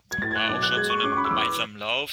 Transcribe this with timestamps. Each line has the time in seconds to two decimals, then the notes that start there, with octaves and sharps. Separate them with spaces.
0.11 G#6
0.22 A2 A6
0.31 G#6
0.36 F#6
0.49 B1 D6
0.63 F#6
0.76 G#3 G#6
0.90 C#6
1.03 C#4 D6
1.12 C#6
1.17 B5
1.25 E6
1.31 E2 D6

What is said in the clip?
war auch schon so einem gemeinsamen Lauf.